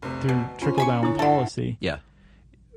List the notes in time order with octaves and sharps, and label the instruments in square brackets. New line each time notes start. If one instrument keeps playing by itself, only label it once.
[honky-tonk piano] F1 C3
[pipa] B2
[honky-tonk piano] C#4 C5 [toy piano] F4
[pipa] G#5 B5 C#6
[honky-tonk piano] D3 C#5 [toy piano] E4 D#6
[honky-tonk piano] G2 [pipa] E4 A4 [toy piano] E5 F#5